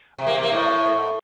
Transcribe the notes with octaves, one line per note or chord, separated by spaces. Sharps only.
C3
A#3
C3
A#3
A2